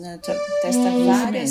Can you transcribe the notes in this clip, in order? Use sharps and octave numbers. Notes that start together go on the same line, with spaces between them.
D5
B3